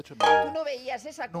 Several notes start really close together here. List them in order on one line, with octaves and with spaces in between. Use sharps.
D#5 G#5 A#4